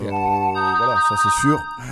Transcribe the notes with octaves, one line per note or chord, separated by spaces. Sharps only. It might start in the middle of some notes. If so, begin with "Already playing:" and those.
F#5 A5
A#5 D#6 G6